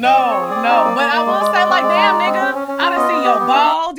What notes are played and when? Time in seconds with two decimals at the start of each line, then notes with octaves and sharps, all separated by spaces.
0.05 D#5
0.12 C4
0.18 D5
0.27 C4 C#5
0.41 G#4
0.51 C4 D5
0.69 D#4 D5
0.84 A#3
0.98 A#3
1.12 A#3
1.26 G#3
1.41 G#3
1.55 G#3
1.69 C4
1.83 G#3
1.97 D#4
2.11 G#3
2.26 C4
2.40 C#4
2.55 C#4
2.68 C#4
2.82 F4
2.96 B3 D#5
3.11 B3
3.24 G4
3.40 B3
3.54 D4 E5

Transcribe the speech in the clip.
No, no. But I will say, like, damn, nigga, I done seen your balls.